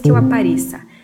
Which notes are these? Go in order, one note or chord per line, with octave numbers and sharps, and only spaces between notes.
D3
A#2
C4